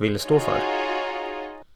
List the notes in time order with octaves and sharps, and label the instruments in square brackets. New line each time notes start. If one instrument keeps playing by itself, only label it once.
[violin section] D#4 F4 F#4 G#4 C#5 D#5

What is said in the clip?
vill stå för?